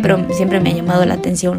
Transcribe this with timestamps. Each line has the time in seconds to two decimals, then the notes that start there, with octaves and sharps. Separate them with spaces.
0.03 E3
0.16 C4
0.29 C5
0.48 F4
0.60 D#3
0.73 A#3
0.87 E3
1.05 A#3
1.16 G4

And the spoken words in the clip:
pero siempre me ha llamado la atención